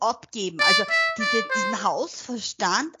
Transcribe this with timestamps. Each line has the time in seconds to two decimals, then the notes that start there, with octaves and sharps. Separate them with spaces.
0.59 D5
0.90 E5
1.20 D5
1.50 C5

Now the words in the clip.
Abgeben, also diese, diesen Hausverstand,